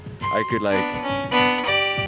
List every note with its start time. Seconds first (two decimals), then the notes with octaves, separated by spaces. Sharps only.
0.21 C6
0.70 B3 D4
1.02 C#4
1.32 B3 D4
1.66 G4 D5